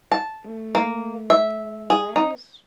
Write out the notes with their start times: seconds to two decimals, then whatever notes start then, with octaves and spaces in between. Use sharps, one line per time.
0.12 A5
0.75 A#3
1.30 E5
1.90 G#4
2.16 D#4